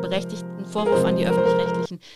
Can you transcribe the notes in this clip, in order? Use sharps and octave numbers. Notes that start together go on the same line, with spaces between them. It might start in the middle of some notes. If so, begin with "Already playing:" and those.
Already playing: C3 F3 G#3 A#4 C5
G#4
A#4
C3 F3 G#3 C5
A#4
C5
A#4
A#4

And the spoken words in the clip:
berechtigten Vorwurf an die öffentlich-rechtlichen,